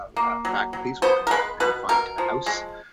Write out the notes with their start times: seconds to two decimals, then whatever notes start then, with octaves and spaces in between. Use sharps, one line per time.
0.17 A#3
0.45 F#3
0.73 F#3
1.02 B3 C5
1.27 A#4
1.31 G#3 B4
1.60 B2 B4
1.89 B2 A#4
2.18 F3
2.46 G#3